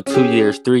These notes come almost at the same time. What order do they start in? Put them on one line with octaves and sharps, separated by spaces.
C#4 G#4 G4